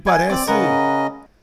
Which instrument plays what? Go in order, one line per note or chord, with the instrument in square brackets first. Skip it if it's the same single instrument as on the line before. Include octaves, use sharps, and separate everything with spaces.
[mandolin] G#5
[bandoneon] C4 [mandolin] D5
[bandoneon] C#3 C#4 D#5 [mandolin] A#4 B4 F#5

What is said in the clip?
parece